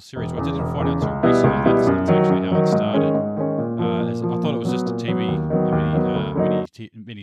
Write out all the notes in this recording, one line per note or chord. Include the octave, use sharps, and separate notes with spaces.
E1
E2 C#3
E1
E2 C#3
C#2
B2 G3 B3 E4
C#2
B2 G3 B3 E4
F#2
D#3 F#3
F#2
D#3 F#3
G#2
D#3 G#3 C#4
G#2
D#3 G#3 C#4
A#2
F3 A#3
A#2
F3 A#3
A#2
F#3 B3
A#2
F#3 B3
D#2
D#3 F#3 B3
D#2
D#3 F#3 B3
D2
D3 F#3 A#3 D#4